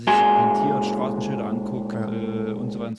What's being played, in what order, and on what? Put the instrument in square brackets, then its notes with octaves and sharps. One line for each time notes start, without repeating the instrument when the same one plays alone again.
[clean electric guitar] A#2 G#3 F#4 G#5 C6